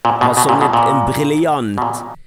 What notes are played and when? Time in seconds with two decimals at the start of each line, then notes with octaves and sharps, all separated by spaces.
0.05 A#2
0.21 B2
0.37 B2
0.49 A#2
0.61 B2
0.73 A#2
1.78 B2
1.82 A#2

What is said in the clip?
har sunget en briljant